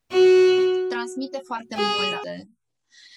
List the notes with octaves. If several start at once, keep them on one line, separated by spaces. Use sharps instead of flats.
F#4
G#4